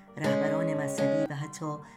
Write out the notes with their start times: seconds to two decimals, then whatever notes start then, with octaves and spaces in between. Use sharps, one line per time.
0.24 G#3 C#4
0.98 G#3 C#4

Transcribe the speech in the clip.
رهبران مذهبی و حتی